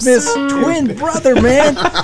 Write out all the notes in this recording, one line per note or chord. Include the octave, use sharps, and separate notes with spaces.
D4
A#4
C#4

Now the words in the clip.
Smith's twin brother, man.